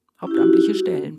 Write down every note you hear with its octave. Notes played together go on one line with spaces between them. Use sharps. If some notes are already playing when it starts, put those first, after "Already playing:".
C#4 D#4 E4 F#4 G4